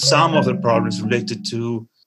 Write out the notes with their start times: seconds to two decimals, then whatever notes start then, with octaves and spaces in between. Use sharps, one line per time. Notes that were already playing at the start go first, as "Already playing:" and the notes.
0.03 C#3 C#5
0.32 F#3 G#3 C5 D5 G6
0.73 F#3 D4 G#5
1.04 G#3